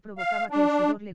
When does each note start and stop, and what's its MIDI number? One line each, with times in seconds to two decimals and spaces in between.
0.18 0.45 77
0.50 0.91 62